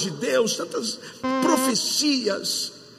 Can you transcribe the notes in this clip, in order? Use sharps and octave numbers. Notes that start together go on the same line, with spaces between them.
C4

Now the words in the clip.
de Deus, tantas profecias,